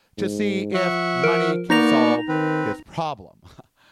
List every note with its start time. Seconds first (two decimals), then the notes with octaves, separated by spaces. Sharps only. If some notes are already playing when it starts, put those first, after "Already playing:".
0.18 G#2
0.74 F3 E5 F#5 C#6
1.24 A#4
1.70 A#3 B3 D#4 D5 C#6 A#6 F7
2.28 D#3 C4 B4